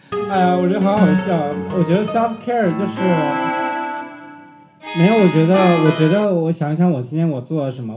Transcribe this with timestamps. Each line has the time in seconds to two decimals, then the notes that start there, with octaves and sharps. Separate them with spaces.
0.12 G#4
0.34 C#4
0.81 B3
0.97 F#3
1.18 A4
1.52 F#2
1.70 D#3
1.94 A4
2.08 D#5
2.64 A2 E6
2.97 C4 D4 E4
4.82 D#4 G#4
5.19 G#3
5.54 F3 A3 D4 G#4 D5
5.85 E4 B4 D#5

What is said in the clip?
哎呀，我觉得好好笑。我觉得 self care 就是，没有，我觉得，我觉得，我想一想，我今天我做了什么？